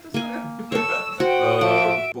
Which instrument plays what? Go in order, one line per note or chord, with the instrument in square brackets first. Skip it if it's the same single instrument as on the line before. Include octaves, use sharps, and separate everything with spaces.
[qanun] A#3 G#5
[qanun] A4 C#5 [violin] E6
[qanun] F#4 [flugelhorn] C5 [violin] F#5 G5
[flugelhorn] F3 [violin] E5 D7 [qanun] F#5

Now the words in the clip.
to jsou jo. Uh, po